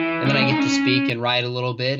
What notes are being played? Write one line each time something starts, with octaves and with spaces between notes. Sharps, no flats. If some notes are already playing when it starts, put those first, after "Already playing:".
Already playing: E3
G#3
A3
C#4
D#4
C#4